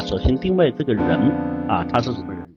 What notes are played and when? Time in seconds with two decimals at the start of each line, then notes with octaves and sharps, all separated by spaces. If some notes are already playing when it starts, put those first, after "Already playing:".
Already playing: F3 G#3 B3 D4
0.97 F2 D3 F3 B3 D4